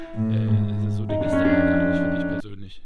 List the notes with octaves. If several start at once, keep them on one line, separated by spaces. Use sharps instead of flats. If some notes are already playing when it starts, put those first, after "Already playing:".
Already playing: E4
A2
G#2
F2 D#4
D4
C#4
D4